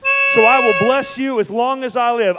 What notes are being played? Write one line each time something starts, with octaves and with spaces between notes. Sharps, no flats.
C#5 E7